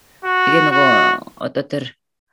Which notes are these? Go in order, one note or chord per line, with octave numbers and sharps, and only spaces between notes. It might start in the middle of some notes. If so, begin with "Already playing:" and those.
F#4
F#4